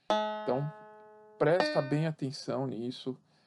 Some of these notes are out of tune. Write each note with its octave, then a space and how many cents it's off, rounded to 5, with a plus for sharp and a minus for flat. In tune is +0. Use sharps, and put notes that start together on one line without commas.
G#3 +45
D#4 -45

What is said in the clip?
Então, presta bem atenção nisso.